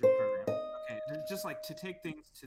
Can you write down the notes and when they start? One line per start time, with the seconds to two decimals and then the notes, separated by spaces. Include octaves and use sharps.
0.03 C5
0.47 D#5